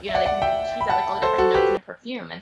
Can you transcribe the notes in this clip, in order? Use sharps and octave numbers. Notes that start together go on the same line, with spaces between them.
E5
D5 F#5
D5 F#5
E5 G5
B5
F#5 A5
A4 C5
F#4 A4
G4 B4